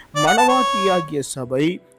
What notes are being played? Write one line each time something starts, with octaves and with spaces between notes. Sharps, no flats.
D5
F#5
A5
C#5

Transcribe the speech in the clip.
மணவாட்டியாகிய சபை